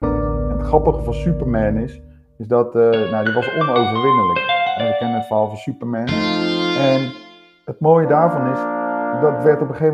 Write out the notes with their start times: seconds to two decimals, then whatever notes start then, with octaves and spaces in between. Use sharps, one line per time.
0.02 A1 D2 D3 B3 A#4 D5
2.94 C#5
3.27 F#6
3.42 C5
3.61 D6
3.76 F#5
3.96 C6
4.36 C5
4.49 F5
4.67 F#5
4.80 D5
5.02 F#5
6.09 F3 A3 C4 D#4 F4
8.03 F3 A#3 D4